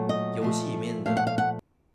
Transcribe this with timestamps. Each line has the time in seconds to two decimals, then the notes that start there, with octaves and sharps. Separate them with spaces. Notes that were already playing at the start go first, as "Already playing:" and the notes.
Already playing: A#2 F#3 A3
0.09 D#5
0.41 A#2 F3 A3
1.06 A#2 F3 A3 F5
1.17 F#5
1.27 F5
1.38 F#5